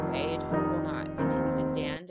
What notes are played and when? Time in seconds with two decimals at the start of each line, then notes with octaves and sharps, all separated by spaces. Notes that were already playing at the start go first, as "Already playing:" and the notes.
Already playing: F1 F2 D#3
0.50 F2 D#3 G3 D#4
1.18 F1 D#2 D#3 C4